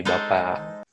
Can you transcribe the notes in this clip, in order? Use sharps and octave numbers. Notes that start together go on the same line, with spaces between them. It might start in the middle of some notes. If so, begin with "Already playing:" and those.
G#3 D#4 A4 C5